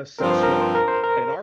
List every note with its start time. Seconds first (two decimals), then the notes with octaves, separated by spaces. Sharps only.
0.19 G2 F3 C4 A#4
0.31 C5
0.43 A#4
0.61 C5
0.75 A#4
0.88 C5
1.04 A#4